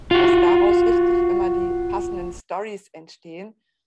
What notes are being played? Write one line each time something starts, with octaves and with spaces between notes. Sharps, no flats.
F4 F#4